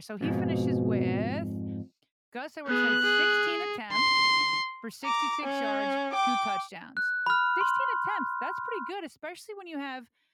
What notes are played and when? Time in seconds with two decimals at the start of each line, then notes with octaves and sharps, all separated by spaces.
0.21 C2 F2 G#2 B2
2.67 B3 G#4 F#6
3.03 G#4
3.93 C6
5.04 A#5 D6
5.43 C#4
6.12 G5 D6
6.97 F#6
7.26 B5 F6
7.61 C6